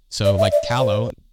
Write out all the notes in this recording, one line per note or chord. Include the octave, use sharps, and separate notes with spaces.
D5
E5
D5
C5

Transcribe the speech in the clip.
So like tallow,